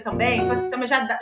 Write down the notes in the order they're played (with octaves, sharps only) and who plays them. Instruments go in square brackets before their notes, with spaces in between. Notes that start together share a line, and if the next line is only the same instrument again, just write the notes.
[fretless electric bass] F2 A#2
[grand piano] F#4